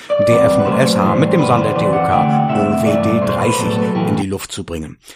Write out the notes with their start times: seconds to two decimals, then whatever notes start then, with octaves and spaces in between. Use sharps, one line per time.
0.10 D5
0.29 E2 C3 G3 B3
0.60 B4
0.65 B2 F#3 A3 C5
1.02 A2 E3 G3 C5
1.38 G2 D3 G3 B3 B4
1.57 C5
1.75 E2 C3 E3 D5
1.93 F#5
2.12 D2 D3 A3 G5
2.31 F#5
2.48 E2 C3 E3 A3 E5
2.85 G2 E3 A3 D5
3.21 B2 A3 C5
3.41 B4
3.58 A2 F#3 B3 A4
3.77 A4
3.95 A2 E3 A3 G4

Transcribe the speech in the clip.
DF0SH mit dem Sonder-DOK OWD 30 in die Luft zu bringen.